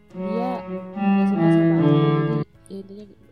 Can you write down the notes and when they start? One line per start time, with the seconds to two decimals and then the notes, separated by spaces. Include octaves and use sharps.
0.14 F#3
0.95 G3
1.35 E3
1.76 D3